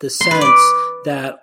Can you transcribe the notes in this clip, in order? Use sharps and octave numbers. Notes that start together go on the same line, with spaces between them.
C6
B4
D5